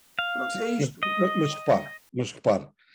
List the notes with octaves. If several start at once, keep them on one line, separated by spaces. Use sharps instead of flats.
F5
D#5